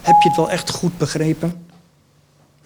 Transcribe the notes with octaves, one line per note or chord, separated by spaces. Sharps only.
G#5